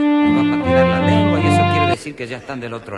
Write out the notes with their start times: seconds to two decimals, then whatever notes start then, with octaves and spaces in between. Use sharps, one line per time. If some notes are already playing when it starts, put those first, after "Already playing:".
Already playing: D4
0.24 A2 F3
0.64 F2 F3 C4
1.02 G2 F3 D4
1.41 G2 D3 F3 F4